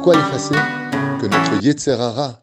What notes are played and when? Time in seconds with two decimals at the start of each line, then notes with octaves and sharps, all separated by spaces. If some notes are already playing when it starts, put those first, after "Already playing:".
Already playing: C#4
0.14 D3 G3
0.53 B3 F#4
0.92 A2 C#3
1.31 E3 F#3 C#4 E4 A4